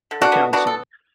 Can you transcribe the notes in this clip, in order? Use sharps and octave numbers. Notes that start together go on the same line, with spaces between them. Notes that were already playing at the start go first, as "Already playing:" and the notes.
D3
D4 F#4
B3
B3 D4 F#4
A4